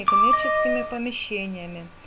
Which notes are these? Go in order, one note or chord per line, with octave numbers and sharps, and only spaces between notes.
D6
D#5